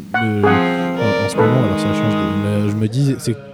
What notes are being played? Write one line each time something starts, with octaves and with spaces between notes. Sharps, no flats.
F#5
F3 C4 G#4 F#5
A#4 D5
D#3 G#3 A4 B4